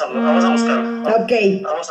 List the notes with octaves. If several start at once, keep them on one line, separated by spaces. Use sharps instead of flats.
A#3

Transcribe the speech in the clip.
a, vamos a buscarlo. Ok. Vamos